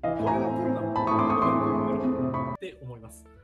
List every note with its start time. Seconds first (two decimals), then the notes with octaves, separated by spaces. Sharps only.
0.03 E3 D#5 F5
0.19 A2
0.27 G#5 A#5
0.34 C4
0.50 C4
0.65 C4
0.80 E3
0.96 C4 A5 B5
1.07 C#6 D#6
1.11 A2
1.18 C6 D6
1.26 C4 C#6 D#6
1.42 E3 C6 D6
1.57 G#3
1.73 A2
1.88 F2
2.03 F2
2.18 C3
2.34 B5 C#6